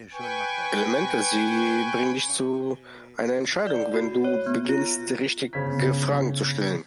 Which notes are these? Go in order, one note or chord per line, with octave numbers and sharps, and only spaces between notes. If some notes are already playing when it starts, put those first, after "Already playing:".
B4 G5 G#5 C#6
D5
F#4
C#5
B3
F4
G1 C#3 C5 G#6 B6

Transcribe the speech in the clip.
Elemente, sie bringen dich zu einer Entscheidung. Wenn du beginnst, richtig Fragen zu stellen.